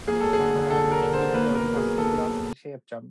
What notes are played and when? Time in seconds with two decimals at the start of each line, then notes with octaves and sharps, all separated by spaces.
0.07 A#3 G#4
0.21 F#3 A4
0.33 G#4
0.39 D3
0.55 D3
0.70 D3 A4
0.86 F#3
0.92 A#4
1.02 D3
1.13 D3 C5
1.34 A#3 B4
1.50 B2 A#4
1.66 F#3
1.76 G#4
1.82 F#3
1.98 A#3 A4
2.13 F#3
2.29 F#3